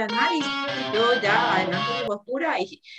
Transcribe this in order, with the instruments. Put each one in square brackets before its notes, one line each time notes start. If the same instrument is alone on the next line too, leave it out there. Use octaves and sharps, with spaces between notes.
[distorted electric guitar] A#4
C#4
C3
E2 G5
C#3 E3
C#3 C#5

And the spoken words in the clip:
análisis, yo ya adelanto mi postura y,